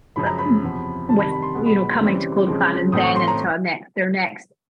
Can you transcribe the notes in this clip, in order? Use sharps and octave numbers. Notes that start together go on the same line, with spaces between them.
F#2 C#3 F3 G#3 B5
A#5
B5
E2 C3 F3
C3 D#3 G3 A5
B5
B5
C6
B2 G#3 B3
B5
B5
C6
C#3 E3 G3 C4
C#3 F3 G#3 C4
A2 E3 A3 C4 D#6
C#6
C6
A#5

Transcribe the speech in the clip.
uh, with you know coming to Code Clan and then into a next their next